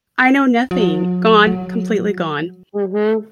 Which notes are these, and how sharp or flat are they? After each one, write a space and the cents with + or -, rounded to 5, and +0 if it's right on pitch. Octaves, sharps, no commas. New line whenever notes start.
F#3 -45
F#3 -20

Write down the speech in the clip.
I know nothing. Gone, completely gone. Mm-hmm.